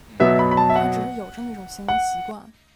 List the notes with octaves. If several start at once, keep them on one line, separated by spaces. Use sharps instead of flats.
B2 F#3 B3 E5
B5
B5
A5
E5
F#5
F#5